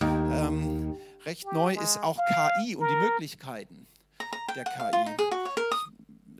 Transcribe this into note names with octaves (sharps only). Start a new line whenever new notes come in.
D#2
G4
G#3
F5
A#4
A#5
A#5
G5
F#5
F5
F4
D#4
G#4
F#4
C#5
A#4
D#6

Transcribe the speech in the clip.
Ähm, recht neu ist auch KI und die Möglichkeiten der KI. Ich